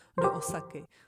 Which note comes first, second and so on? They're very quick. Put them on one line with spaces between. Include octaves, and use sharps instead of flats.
C5 A#4 G4